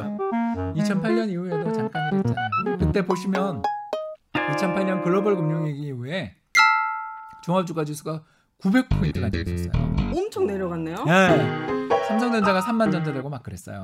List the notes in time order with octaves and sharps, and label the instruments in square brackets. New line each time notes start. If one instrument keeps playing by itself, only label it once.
[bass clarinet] G#3
G4
A#3
F#2
G#3
E3
F4
[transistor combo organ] G#4
A3
F#5
G3
A#2
F#5
E6
G#4
D#2
[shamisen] B5
C#3
G#5
D#5
[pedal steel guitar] D#4 F4 C5 D5 G#5
[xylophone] A5 E6 F6 B6 C7
[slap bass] G1
D2
F#2
E2
F2
D#1
F#1
[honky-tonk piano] B2 D#3 G#4
C4 G#4
A#4 B4 C#5 E5 G5
A#5 D#6 E6
D#3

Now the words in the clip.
우리나라가? 아. 2008년 이후에도 잠깐 이랬잖아요. 우리 음. 그때 보시면 2008년 글로벌 금융위기 이후에 종합주가 지수가 900포인트 간 적이 있었어요. 엄청 내려갔네요. 네. 삼성전자가 3만 전자 되고 막 그랬어요.